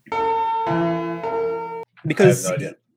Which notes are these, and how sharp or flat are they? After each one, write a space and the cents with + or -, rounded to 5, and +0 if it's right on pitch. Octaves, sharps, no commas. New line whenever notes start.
A4 +45
E3 +35
A#4 -35